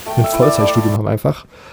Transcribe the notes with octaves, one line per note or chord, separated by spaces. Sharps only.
A3 G5
E5
E4
D5
A3 D5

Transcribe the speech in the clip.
ein Vollzeitstudium haben einfach.